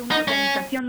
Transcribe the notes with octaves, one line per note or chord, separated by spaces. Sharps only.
D#4
C#4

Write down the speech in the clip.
una organización.